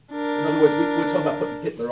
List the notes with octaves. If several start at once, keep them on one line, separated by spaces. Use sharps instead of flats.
D4 A#4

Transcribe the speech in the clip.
In other words, we, we're talking about putting Hitler